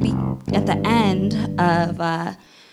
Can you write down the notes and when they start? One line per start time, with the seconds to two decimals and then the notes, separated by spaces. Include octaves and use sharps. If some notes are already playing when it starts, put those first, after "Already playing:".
0.01 F1 C2
0.48 G#1 G2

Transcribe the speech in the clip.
be- at the end of uh,